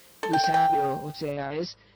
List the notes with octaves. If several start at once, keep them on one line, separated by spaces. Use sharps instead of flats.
A4
G5
G5
G5